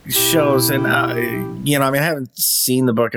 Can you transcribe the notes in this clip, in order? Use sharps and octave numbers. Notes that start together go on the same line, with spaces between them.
B2 E4 G4
G4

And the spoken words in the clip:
shows, and uh, you know, I mean, I haven't seen the book.